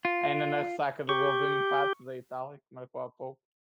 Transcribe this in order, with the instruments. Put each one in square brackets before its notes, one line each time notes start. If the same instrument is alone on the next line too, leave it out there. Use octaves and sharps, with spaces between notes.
[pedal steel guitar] F4
[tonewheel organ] G4 [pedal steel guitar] C#6